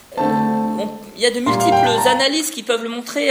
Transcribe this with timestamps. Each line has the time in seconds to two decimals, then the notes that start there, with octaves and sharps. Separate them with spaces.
0.17 D3 A3 C4 A5
1.46 A#2 G3 A#3 C6
1.60 F5
1.72 G5
1.86 A5
1.98 A#5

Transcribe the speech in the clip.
il y a de multiples analyses qui peuvent le montrer.